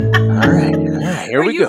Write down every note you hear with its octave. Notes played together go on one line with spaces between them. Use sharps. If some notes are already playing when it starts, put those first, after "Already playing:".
Already playing: A1 A2 A3
F2 D#3 A3 C#4